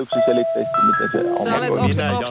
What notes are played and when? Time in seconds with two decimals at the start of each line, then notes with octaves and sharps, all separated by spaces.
0.12 E5
0.74 E6
0.93 G#6
1.14 F4
1.82 G2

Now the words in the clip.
yksiselitteisesti, miten se on. Sä olet, onko, se, onko,